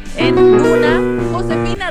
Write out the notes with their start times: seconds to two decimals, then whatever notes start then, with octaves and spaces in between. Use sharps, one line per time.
0.20 B2 E4
0.37 F#4
0.53 B2 G#4
0.64 A#4
0.75 B4
0.86 B2
1.18 A#2
1.50 A#2